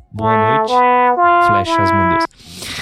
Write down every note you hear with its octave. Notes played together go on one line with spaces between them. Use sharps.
A3
B3
F4
E4